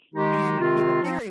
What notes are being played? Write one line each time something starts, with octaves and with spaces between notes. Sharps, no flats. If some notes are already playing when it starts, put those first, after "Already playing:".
D#3 G#3 D#4 G4
C3 D#3 G#3 C4 F4
F3 C4 D#4